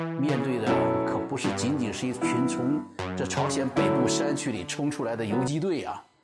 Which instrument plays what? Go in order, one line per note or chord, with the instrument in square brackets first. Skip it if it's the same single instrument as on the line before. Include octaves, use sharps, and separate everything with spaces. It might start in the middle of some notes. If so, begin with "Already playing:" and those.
Already playing: [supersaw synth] E3
C#3
[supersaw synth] B2 [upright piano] F#3 C#4 E4 A4
[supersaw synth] G2
[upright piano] G2 E3 B3 E4
[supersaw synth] F#2
C#3
[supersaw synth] D3 [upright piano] F#3 A3 C#4 E4
[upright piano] F#3 B3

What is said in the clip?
面对的可不是仅仅是一群从这朝鲜北部山区里冲出来的游击队啊，